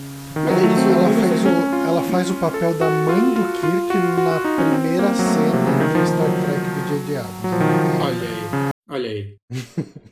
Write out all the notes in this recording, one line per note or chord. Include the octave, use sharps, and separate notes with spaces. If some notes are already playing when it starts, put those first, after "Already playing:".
Already playing: C#3
D#3
F#3
A3
C4
C#4
F4
A4
F#4
F4
F4
F4
F#4
F#4
F#4
D#4
C#4
C4
A#3
F#3
A3
C3
C#3
D#3
F3
F3
F#3
F#3
F3
D#3
F3
C#3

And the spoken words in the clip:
Mas ela, é isso. eu- Ela fez, o, muito- ela faz o papel da mãe do Kirk na primeira cena do Star Trek do J.J. Abrams. Eu nunca ia Olha aí, olha aí.